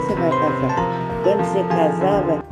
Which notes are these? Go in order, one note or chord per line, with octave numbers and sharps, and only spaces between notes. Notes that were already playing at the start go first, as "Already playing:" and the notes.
Already playing: C3 D#3 F#3 B4 B5
C3
C5 C6
C3
A5
F3 A#4 A#5
A#3
A4 A5
F3
F3 G#4 G#5
D3